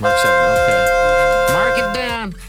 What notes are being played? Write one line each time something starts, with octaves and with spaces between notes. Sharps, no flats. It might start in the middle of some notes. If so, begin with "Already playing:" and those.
C5 F5